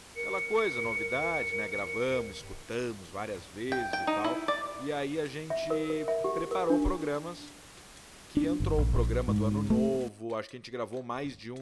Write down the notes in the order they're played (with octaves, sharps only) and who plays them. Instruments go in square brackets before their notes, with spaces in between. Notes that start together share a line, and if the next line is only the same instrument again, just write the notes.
[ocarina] A#4 [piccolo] C#7
[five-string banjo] G5
G5
D#4
E4
D5
[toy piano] E5
A#4
A#4
E5
G4
A#4
D4
[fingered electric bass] D4
G1
A#1
G#2
A3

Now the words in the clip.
Aquela coisa, novidade, né? Gravamos, escutamos várias vezes e tal. E aí a gente preparou programas que entrou o programa do Ano Novo, acho que a gente gravou mais de um